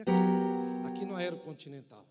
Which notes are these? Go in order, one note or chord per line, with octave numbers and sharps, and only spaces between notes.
F#3 B3 G4 A#4